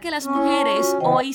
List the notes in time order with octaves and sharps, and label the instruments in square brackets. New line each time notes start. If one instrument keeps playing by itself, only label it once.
[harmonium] C#4
[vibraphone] E4 C#5 C#6
A5
F4 F#4
[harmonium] C#3 E3 [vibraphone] C5 D#5 G5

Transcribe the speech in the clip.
que las mujeres hoy